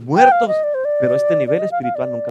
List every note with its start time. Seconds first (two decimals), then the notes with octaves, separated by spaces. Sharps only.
0.16 G5
0.32 F5
0.48 D#5
0.64 D5
0.74 C5
0.85 D5
1.47 D5
1.59 D#5
1.71 F5
1.83 F5
1.95 D5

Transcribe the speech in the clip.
muertos, pero este nivel espiritual nunca